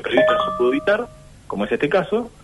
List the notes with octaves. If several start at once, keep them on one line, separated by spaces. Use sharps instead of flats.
D#5
D#6
D6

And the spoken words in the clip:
previsto no se pudo evitar, como es este caso.